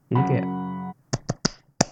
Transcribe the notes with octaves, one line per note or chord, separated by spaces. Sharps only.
F#2 C#3 F#3 F#5 B5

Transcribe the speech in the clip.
Jadi kayak